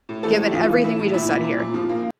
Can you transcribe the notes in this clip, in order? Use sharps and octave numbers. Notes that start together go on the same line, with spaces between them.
A2
E3 A3 A4
A2
E3 F3 F4
E3
A2 E4
A2
A#2 E4
A#2
A#2
A#2
F3
A#3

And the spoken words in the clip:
given everything we just said here